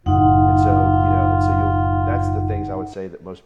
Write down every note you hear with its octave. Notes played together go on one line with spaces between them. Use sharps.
F#1 A2 D#4 F4 F#5